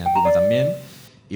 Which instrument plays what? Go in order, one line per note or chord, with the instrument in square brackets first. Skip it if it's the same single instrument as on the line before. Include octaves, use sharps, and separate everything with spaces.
[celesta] G5
A#5
D5